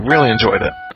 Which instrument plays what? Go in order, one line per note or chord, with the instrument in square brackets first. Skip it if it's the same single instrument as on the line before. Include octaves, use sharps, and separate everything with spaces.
[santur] F#5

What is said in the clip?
Really enjoyed it.